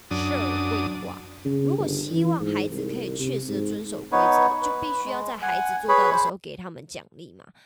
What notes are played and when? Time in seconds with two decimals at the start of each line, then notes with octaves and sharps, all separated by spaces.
0.11 F#2 D4 D#6
1.45 C#3
1.78 G1
2.11 E3
2.40 G#2
2.70 C2
3.19 C3
3.49 G#2
4.12 B3 D#4 B4 C#5
4.62 B4
5.05 G#3
5.42 F#5 G#5
5.89 G#4 B4 C#5 B5
6.12 C5